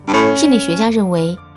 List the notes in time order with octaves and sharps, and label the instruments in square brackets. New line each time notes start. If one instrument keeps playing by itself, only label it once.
[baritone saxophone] G2
[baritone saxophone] A2 [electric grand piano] C#4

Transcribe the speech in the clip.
心理学家认为，